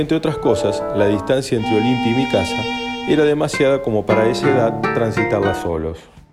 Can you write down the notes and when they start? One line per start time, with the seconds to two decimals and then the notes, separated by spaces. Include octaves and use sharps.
0.14 G#4
0.29 A4
0.45 D4
0.58 E3
0.80 E4
0.98 D#4
1.13 C#4
1.59 B3 A#4 G5
3.53 C5
4.09 G3 F4 G#4
4.43 A2 D3 F#4 F5
4.83 G4 A4 A#4
5.17 F4 A#4 C5
5.42 D#4 F#5